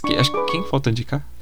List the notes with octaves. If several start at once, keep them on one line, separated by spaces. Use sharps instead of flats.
D4 C#6
C#6
G#4 B4 D6
C#6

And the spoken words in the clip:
Que, acho, quem falta indicar?